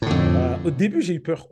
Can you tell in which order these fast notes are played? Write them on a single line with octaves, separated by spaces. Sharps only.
A2 D3 F2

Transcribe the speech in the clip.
Euh, au début, j'ai eu peur.